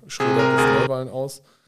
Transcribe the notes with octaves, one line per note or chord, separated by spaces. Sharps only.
C3 G#4
A#4
D2 G#4